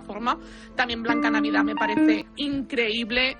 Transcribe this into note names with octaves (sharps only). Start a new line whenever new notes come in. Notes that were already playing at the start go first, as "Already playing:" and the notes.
D4
A#5
D#4